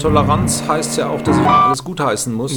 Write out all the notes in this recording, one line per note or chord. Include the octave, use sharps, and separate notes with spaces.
D#1 G2 C3
D3 A#3
G#2 C#3 F#3
F#5 B5 D6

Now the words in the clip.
Toleranz heißt ja auch, dass ich immer alles gutheißen muss.